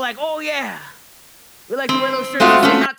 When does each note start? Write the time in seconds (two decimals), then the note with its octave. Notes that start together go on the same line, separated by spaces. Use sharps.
1.89 C4
2.40 G#3 A3 C4 F4 F#4
2.63 A3 C#4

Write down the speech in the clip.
like, oh, yeah. We like to wear those shirts that say, not